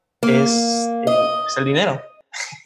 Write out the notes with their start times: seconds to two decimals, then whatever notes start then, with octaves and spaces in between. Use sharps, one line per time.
0.23 A#3
1.07 D#5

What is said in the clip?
es el, es el dinero.